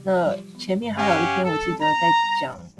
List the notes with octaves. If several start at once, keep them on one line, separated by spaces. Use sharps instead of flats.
C#4 G4 F5 F#5 G#5
A4
A#5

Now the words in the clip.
那前面还有一篇，我记得在讲